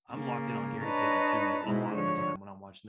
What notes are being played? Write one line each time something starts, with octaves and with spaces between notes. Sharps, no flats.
C#3 A#3
D4 B4 C#5 D#5 A5 A#5
G#2 B2 G#3 E4
D3 F3 C#5